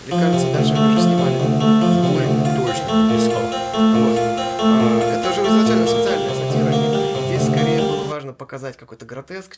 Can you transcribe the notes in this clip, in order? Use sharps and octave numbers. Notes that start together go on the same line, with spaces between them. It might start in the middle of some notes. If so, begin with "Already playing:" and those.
F3
C3
D2
A3
F3
C3
D2
A3
F3
C3
D2
F4
C4
A3
A#2
F4
C4
A3
A#2
F4
C4
A3
A#2
F4
C4
A3
A#2
A#3
G3
C3
D2
A#3
G3
C3
D2
A#3
G3